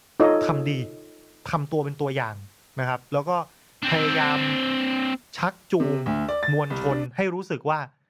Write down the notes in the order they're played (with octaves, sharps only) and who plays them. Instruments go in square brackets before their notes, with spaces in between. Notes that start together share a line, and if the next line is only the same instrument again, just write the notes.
[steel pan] D#4 F4 A4 C#5 D#5 F5
[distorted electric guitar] C4 D4
[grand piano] C3
D2
D5
A6
C2
D4